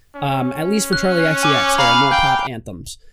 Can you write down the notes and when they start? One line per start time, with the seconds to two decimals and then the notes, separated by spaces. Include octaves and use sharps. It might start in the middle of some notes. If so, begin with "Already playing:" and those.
0.16 C#4
0.93 F#6
1.43 G#5 D6
1.78 F5 A#5 B5
2.11 G5 G6